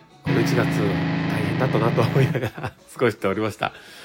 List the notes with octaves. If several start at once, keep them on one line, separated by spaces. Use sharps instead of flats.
C#3 E3